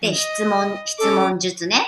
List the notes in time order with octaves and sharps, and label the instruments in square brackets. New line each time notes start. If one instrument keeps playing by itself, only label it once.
[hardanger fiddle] D#5
[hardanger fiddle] C#4 D6 [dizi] A4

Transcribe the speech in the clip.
で、質問、質問術ね。